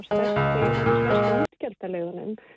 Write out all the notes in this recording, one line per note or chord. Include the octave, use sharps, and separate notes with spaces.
G#3
C#2
A#2
A#2
G#3